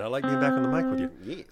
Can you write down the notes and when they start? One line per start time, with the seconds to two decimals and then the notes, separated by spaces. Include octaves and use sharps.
0.24 C4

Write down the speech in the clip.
I like being back on the mic with you. Yes.